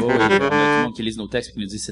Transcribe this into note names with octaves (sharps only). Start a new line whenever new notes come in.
C3
A2
G3
C#3
D3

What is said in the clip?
Ouais, ouais, on a du monde qui lise nos textes et qui nous dit c'est